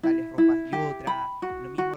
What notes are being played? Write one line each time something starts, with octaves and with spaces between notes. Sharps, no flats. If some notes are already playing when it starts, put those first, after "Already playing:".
E4
E4
G4
B5
F#4
F#4